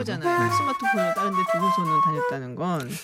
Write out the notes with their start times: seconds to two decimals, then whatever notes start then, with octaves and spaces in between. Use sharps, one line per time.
0.24 F4
0.50 C#6
0.83 G5
0.96 E5
1.17 D6
1.33 C#6
1.48 E5
1.60 C6
1.86 C#6
2.15 B4